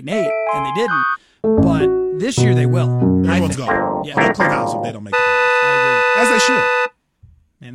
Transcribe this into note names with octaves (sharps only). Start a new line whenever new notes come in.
E5
A4 D7
G#5 C6
C#6 D#6 F#6 G6
A3
A1
F#4
B2
F#2
G1 F2 A#3 C4 A#5
G1 C2 A2 A3 A#3 A#4
G#1 C#3 F3 G3 A#3 F5
B4 A5 D#6